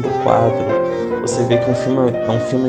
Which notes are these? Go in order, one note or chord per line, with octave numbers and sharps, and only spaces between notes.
G#4
C3 G4
C5
C3
C#5
F3 C5
A#4
A#3
B4
B4
C3 C5
D5
C3
D#5
F3
D#5
A#3
D#5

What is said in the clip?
do quadro. Você vê que um filme é um filme